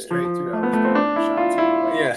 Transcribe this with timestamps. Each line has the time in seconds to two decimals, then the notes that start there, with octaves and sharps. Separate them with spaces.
0.11 F3
0.25 F3
0.53 A3
0.63 B3
0.73 A3
0.85 C4
0.95 D4
1.16 E4
1.37 F4
1.58 E4